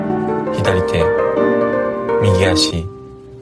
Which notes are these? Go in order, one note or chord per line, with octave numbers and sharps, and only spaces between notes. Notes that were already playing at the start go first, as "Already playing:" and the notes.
Already playing: G2 D#3 A3 D4
F#4
A4
C5
A#4 D5
A#4 D5
C5 D#5
A#2 G3 D4 A#4 D5
D5
C5
A#4
C5
D#4